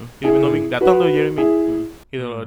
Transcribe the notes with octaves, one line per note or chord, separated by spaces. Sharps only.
E4 G#4
F#4 B4
E4 G#4